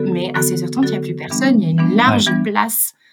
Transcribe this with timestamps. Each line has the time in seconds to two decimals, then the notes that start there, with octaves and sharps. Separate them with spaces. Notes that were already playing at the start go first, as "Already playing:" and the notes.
Already playing: D3 F#3 B3 F#4 A4
0.34 D3 F#3 B3 F#4 A4
0.83 D3 F#3 B3 F#4 A4
1.30 E3 G3 B3 D4
1.78 E3 G3 B3 D4
2.26 E3 G3 B3 D4